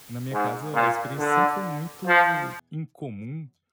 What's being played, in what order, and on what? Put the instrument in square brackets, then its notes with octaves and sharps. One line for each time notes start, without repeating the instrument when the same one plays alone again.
[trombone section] G#2
A#2
D3
F3